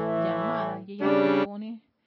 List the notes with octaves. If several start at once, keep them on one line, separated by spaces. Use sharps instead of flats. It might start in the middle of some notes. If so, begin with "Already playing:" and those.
Already playing: A2 E3 A3
C#3 G3 D4